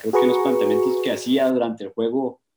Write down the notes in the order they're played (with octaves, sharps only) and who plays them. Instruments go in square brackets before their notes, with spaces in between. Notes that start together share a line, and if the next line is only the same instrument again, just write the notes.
[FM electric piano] F#4 G#4 B4 A#5 C#6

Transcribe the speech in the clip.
Creo que los planteamientos que hacía durante el juego,